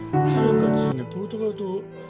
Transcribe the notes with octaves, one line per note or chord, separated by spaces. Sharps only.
D3 F#4
A3
F#3
D4